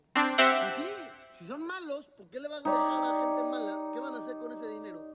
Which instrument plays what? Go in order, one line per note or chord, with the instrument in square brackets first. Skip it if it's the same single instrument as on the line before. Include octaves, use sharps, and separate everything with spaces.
[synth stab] C4 D4
C4 G4 C5 E5 F#5
[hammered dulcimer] D#4 G4 C#5 D5